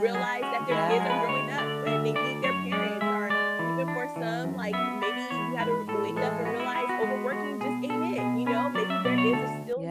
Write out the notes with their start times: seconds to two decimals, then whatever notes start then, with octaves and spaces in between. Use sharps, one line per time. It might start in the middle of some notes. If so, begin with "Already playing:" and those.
0.14 G#3 G#4
0.42 C#4 F#4
0.71 G#3 E4
0.91 G#4
1.00 G#3
1.10 B4
1.29 D2 C#5
1.58 D3 D5
1.86 D2 E5
2.15 D2 D5
2.44 F#2 C#5
2.72 G#3 D5
3.01 G#3 E5
3.30 G#3 D5
3.59 E3
3.88 D4
4.16 E3
4.44 F#2
4.73 B3 E5
5.02 B3 D5
5.30 E3 C#5
5.60 G#2 B4
5.88 A2 A4
6.16 G#3 A4
6.45 B3 F#4
6.60 E4
6.75 B3 E4
6.89 F#4
7.03 G#3 F#4
7.31 G#3 F#4
7.60 B2 G#4
7.90 B2 A4
8.17 B2 G#4
8.46 C#4 B4
8.75 F#3 D5
8.90 E5
9.04 B2 D5
9.18 C#5
9.33 D2 A4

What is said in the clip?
realize that their kids are growing up and they need their parents or even for some like maybe you had to wake yeah. up and realize overworking just ain't it you know maybe there is a stillness